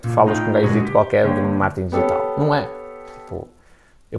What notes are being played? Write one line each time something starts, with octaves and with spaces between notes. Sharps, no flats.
A#2
A2 D#4 F4 F#5 G5
A#2 D3 G#3 F#4
G4
D3 A#3 C#5 G5
B3 G4 A4 C#5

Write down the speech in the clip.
tu falas com um gajo dito qualquer de marketing digital. Não é. Tipo, eu